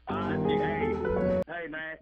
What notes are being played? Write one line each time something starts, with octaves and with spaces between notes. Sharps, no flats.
G1
D#3
E1 G#4
E1
E1 A4
A4
F#3
B4
F#1 C#5